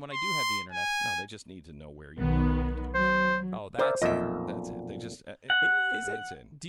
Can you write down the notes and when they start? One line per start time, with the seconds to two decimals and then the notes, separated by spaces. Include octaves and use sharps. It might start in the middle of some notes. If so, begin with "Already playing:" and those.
0.13 C6
0.72 G#5
2.18 B1 D#3 B3
2.95 F#3 C5
3.79 A#4 C5 D5 E5
4.02 B1 F2 A#2 D#5 E5
5.50 F#5